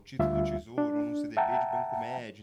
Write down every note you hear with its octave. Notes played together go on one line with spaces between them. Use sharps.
D2 G3 F4 E5
D4
E5 F#5 G5 A5 A#5